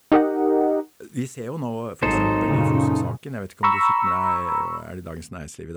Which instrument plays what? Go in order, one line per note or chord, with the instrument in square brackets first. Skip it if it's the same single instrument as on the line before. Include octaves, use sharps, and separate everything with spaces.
[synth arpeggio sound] D#4 G4 A#4 D#5 F#5
[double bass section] G#1 F#3 [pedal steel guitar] D#4 A4 C5
[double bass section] F#2 A#2 C#3
[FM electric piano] A#5 B5 C#6 E6